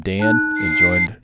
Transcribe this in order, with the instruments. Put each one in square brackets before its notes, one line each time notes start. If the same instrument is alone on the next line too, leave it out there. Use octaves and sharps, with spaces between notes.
[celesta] D#4 A5 F#6
[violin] C7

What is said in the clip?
Dan, and joined